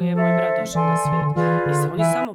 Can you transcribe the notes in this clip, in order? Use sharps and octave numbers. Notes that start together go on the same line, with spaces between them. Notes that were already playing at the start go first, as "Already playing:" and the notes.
Already playing: F3
A4 C5 E5
E3 A4 D5 G#5 C6
D3
E3
D3
E3 F4 G#4 B4 D5
D3
E3 E4 B4 E5 G#5